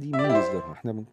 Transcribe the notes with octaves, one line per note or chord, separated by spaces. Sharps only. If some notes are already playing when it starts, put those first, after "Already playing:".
E5
D5
G4
E4
C5